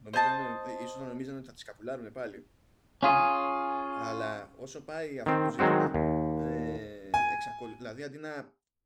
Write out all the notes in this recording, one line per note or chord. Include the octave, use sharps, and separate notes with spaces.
C5 D#5 G#5 A5
C#4 F4 G#4
D#3 C4
D#3 F#3 G#3 C4 F#4
D#2
G#5